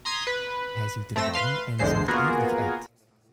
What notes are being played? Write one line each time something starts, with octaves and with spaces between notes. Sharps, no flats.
A#5 C6 D#6 G#6 B6
B4
A3 C4 E6 A#6
B4 F5 C6
A#1 E2 D3 G#3 C5 C7
A#3 B3 F4 F#4 G#4 A#4